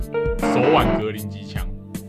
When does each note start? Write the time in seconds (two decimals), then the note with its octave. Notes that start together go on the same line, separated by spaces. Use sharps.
0.14 A#4
0.42 A3 D4 A#4 C#5 F5
0.63 D#4 F4 F#4 B4
0.83 E2 G#2 F#3 E4